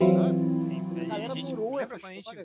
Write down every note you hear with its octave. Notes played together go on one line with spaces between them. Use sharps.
E3 F#3 C4 E4 F4